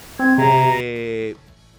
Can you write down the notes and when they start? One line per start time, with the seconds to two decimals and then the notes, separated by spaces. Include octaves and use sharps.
0.19 C4 G#6
0.38 C3 A#5